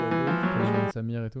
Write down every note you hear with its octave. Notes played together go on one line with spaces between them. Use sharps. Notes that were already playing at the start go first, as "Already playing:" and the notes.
Already playing: E3
E3
F3
F#3
G3
G#3
G3